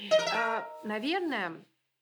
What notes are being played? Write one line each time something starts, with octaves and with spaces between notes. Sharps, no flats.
D#5
A#4
E5
A#4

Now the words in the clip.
Наверное,